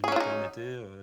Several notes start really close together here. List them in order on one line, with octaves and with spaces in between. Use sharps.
G#4 C#4 F#3 F4 D#4